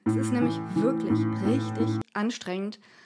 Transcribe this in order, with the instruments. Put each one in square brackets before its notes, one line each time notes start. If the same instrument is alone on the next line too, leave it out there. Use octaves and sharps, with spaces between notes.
[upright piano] A2
E3
E3
A2
A2
A2